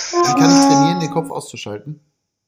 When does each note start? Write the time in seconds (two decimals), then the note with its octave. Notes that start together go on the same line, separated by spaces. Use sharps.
0.14 F4
0.25 B3
0.35 C#4